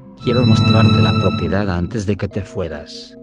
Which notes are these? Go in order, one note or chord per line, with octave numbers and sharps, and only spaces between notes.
G1 A2 E6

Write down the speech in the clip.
Quiero mostrarte la propiedad antes de que te fueras.